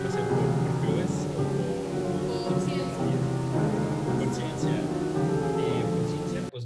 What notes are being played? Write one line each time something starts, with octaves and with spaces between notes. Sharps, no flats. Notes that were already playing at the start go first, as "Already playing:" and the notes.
Already playing: F2 C#3 F#3 F#4 G4
G#4
E1 D2 C3 F3 G#3 G#4
G#1 F#2 D3 F3 G#3
C#2 C#3 F3 G#3 G4
F4
G1 F#2 D3 F#4
F4
F#4
F4
F1 D#2 C#3 F#3 F4
E2 C3 E3 G#3
F1 D#2 D3 F3 G#3 D#4
C2 B2 G#3
D#2 D#3 F#3 D4
D#4
F4
F#4
E1 D#2 C#3 F#3 G4
A4
G#4
A4
F#1 F2 D3 F3 G#3
B2 F#3